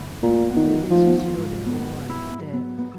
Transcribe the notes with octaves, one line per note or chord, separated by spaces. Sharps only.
A#2
D#3
F3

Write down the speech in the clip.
ね、全身白で覆われて